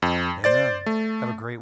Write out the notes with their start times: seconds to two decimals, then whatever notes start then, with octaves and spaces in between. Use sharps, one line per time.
0.02 F2
0.44 C5 D5 A6
0.86 A3